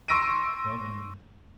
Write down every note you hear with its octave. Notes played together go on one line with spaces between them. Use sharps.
C6 C#6 E6 A#6 D7 D#7